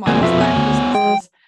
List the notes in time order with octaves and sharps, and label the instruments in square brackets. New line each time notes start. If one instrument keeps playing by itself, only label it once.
[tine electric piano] D2 A#2 G#5 [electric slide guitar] F3 G#3 C4
[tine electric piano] F2 B2 E5 [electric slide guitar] C4 F4 B4
[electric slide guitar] B3 C#5 G#5
[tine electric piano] D2
[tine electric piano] G#3 [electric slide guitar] G5